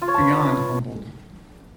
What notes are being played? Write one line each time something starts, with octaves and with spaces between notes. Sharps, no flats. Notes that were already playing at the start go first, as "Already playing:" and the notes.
F4
C#5
A5
B4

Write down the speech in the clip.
beyond humbled